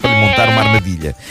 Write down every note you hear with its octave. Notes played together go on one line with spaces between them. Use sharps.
C#4
C4
C#4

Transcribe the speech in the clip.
para lhe montar uma armadilha.